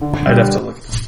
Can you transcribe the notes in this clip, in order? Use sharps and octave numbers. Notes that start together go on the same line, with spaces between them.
D3
G3